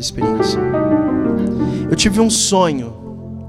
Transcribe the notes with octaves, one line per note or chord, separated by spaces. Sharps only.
A2 A4
F#3 G4
F#3 F#4
A2 D#4
A2 D4
F#3 C4
A#2 A#3
F#3
F#3 D4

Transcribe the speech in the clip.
experiência. Eu tive um sonho